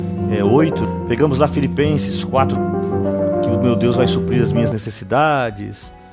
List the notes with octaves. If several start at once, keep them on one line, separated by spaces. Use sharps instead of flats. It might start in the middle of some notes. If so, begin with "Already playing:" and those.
Already playing: G2 F3
G2 F4
F4
F3 G4
C5
F2 A#4
F3
F2
F3
G2
F3
G2 F4
F4
F3
G4
G2 G4
D4
F3 D4
F4
G2
F3
F4
F2 G4
D3 G3
D4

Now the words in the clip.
é, 8, pegamos lá Filipenses 4, que o meu Deus vai suprir as minhas necessidades.